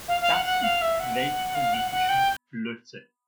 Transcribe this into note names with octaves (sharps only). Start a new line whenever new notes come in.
F5
F5
F#5
F#5
F5
E5
F#5
F5
F#5
F#5
G5